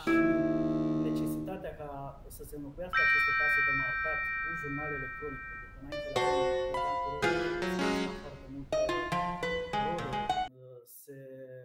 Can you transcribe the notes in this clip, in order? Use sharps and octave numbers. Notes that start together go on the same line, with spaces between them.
D#2 E4
E6 G6 A#6 D7
D5
F#4 C5 A5
F5 B5
E3 F4 G#4 B4 G6
F#3
F#3 G#3 C#4
D#5
F4
F3
B4
G#3
A#2
G#3
F#5